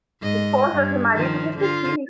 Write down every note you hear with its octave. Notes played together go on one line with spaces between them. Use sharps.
G#2 D#5
G2
D#3 F3
D3 F4